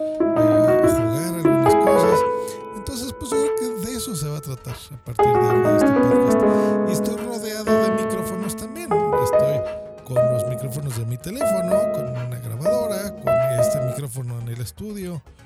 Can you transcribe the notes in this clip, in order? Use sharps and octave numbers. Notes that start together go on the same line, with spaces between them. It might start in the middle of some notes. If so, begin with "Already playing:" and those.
Already playing: D#4
E4
D#4
D#4
F#4
E4
E4
G#4
C#5
B4
A4
B4
A4
G#4
F#4
F#4
D#4
C#4
B3
B3
A3
G#3
A3
G#4
B4
D#5
D#5
E5
D#5
D#5
E5
D#5